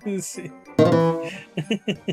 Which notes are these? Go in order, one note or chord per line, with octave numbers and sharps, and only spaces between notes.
D#3
F3
E3